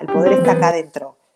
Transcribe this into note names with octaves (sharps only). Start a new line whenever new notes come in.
G4
F#3
C4
E3
B3